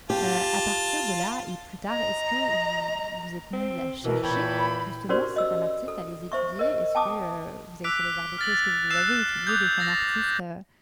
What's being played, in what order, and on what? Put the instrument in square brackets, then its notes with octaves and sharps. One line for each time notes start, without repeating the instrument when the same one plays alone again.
[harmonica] F4 A5 [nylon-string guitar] G4
[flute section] D#5 [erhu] A#5
[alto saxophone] C4
[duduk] B2 [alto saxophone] E3 [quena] A#4
[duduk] A#2 [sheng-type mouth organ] C#5 G5 A5 [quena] B5
[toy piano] C#4 F#4 G4 A#4 C5 D5
D#5 E6
A4
C5 E5 C#6
A#4 D#5
G5 A5 D6 D#6
[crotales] D6 E6 F#6 B6 D7
F6 A6 F#7
E6 F#6 C7 E7
D6 D#6 F#6 G6
D6 A6 A#6